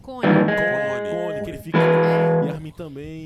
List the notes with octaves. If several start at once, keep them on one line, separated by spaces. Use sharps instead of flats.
G2 A#2 D#3 E3 G3
G#3
E3 G#3 B4